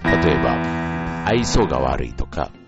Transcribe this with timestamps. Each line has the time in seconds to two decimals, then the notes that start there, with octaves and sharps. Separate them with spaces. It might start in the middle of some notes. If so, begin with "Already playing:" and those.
0.04 E2 E4 A#6